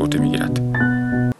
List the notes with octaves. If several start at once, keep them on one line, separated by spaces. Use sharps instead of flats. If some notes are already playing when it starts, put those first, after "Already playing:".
Already playing: D3
B3
B2
A6
B3 F#6
B2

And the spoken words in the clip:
عهده می‌گیرد.